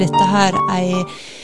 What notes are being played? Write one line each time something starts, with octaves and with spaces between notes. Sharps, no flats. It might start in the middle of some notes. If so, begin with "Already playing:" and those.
Already playing: D3 G3 A#3
A#5
C#6
D6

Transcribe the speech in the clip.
dette her ei,